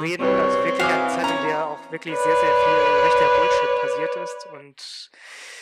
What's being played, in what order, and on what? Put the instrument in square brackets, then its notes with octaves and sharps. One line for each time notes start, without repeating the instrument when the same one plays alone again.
[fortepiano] B2 E3 G3 [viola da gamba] C4 [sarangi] C#5
[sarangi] E3 [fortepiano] F#4 D6 [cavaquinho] F5 G#5 D#6
[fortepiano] C#4 [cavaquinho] C#5 A#5
[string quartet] B4 C#5 D5